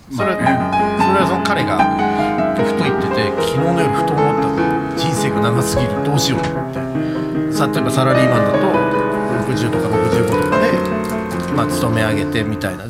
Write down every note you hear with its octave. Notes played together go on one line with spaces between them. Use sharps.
G#3 D#5
F#2
G5
F#2
G#5
G#3
F#2 A5
F#2
G#3
D#3
F#2 G5
G#3 F#5
D#3 F5
F#2 E5
G#3 A#4
F#2
G4
F#2
C5
G#3
E2 A#4
C#3
G#3 G#4
E3
G#3 A4
C#3
E2
E2
E3
G#3
G#3
E2
E2 C#5
C#3
E3
E3
C3
C3
D#3
C3
D#3
G#3
C3
D#3
D5
C2 D#5
G#3 D5
D#3 C#5
C2 B4
G#3 B4
G#3
C2
D#3
F2 A#4
F2 A4
F#3 A#4
D3 B4
A3 C5
F#3
A3
A3
F2
D3
F2
D3
D3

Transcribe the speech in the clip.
それはまあね。それはその彼が今日ふと言ってて昨日の夜ふと思った。人生が長すぎる。どうしようって。さ例えばサラリーマンだと 60とか65とかで、まあ、勤め上げてみたいな。